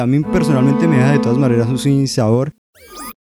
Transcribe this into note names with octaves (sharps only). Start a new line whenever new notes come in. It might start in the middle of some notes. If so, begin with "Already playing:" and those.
A3 B3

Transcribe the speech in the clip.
a mí personalmente me deja de todas maneras un sin sabor.